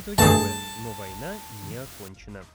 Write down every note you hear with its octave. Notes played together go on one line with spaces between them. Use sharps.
G2 A3 G#4 A5